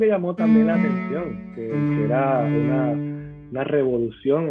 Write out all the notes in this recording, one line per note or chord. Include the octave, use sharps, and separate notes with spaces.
A3
F#3
D3
D3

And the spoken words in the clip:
que llamó también la atención, que, que era una, una revolución